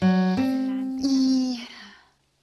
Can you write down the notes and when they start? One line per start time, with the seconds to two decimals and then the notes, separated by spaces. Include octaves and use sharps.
0.02 F#3
0.37 C4